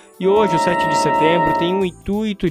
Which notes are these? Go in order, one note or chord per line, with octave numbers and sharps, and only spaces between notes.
A#1 G#2 G#3 C#5 E5 A#5